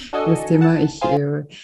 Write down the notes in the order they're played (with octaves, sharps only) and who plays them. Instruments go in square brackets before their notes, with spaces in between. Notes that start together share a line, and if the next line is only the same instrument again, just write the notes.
[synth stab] D4 F#4 A4 D#5 G#5 C#7
F#5 A5
F4 G#4 C5 F5 G#5